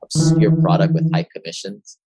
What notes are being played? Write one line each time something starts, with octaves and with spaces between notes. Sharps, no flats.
D#3 E3